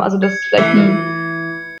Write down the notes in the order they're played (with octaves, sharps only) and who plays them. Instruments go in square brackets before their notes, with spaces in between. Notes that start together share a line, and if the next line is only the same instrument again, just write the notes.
[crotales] G#6 C#7
[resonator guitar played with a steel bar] E3 [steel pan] A3 E5 [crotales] C#7